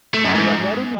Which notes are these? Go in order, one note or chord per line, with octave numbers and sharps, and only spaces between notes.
A3
F#2
G#2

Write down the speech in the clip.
Varian baru nih.